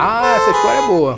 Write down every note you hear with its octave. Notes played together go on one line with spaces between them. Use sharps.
A4 C5
G#4 B4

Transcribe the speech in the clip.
Ah, essa história é boa.